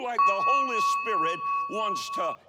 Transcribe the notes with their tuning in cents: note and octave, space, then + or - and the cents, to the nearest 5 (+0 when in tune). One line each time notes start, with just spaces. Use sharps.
C#6 +15